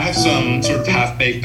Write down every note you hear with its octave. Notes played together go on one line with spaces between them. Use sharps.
A2 E3 F#5
D5
F#3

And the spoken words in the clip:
have some sort of half-baked